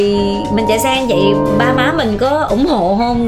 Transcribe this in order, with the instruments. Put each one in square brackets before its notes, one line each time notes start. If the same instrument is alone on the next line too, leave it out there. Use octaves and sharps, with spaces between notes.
[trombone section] B3 C#4 D4 [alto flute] A#5
[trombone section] A2 D#4 C5 [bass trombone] D3